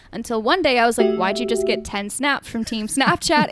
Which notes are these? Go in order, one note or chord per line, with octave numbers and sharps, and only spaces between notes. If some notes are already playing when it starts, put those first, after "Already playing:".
A3 F#4 G4 E5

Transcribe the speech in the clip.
Until one day I was like, Why'd you just get 10 snaps from Team Snapchat